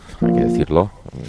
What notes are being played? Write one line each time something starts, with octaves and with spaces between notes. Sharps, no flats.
F3 A#3 F4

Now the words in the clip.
hay que decirlo.